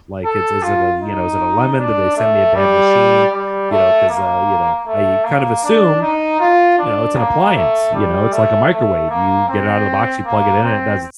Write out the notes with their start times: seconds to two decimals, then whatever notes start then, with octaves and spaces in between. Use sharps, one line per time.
0.25 A4
0.63 F4
1.02 D#4
1.78 D4
2.17 A3
2.55 G3
3.32 G3
3.71 A3
4.09 A#3
4.87 A3
5.24 A#3
5.63 D4
6.02 D#4
6.40 F4
6.78 D4
7.16 A#3
7.55 A3
7.94 G3
8.32 A3
8.71 A3
9.09 A#3
9.48 C4
10.25 A#3
10.63 C4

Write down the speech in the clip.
Like, it's is it a you know, is it a lemon? Did they send me a bad machine? You know, because uh, you know, I kind of assumed, you know, it's an appliance. You know, it's like a microwave. You get it out of the box, you plug it in, and it does its